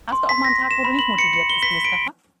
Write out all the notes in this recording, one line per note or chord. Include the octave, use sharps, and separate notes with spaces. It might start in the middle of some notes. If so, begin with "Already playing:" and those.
C6
B6
A#6
E7
B5
F#7
C#7
C#7
G7
B6
D7